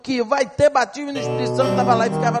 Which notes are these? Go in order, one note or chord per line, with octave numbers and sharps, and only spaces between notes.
B2 D3
G3 C4 D4
D#3